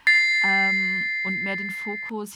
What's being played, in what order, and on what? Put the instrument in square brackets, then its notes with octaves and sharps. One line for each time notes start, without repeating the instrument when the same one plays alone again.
[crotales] A6 C7